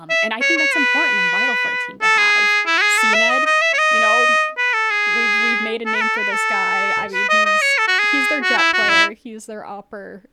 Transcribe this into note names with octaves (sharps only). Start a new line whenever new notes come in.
E5
C#5
C#5
B4
A4
G#4
E4
F#4
G#4
A4
E5
D#5
D#5
E5
C#5
D#5
B4
A4
G#4
A4
B4
A4
B4
A4
B4
D#5
D#5
C#5
A4
F#4
G#4
F#4
E4
F#4
E4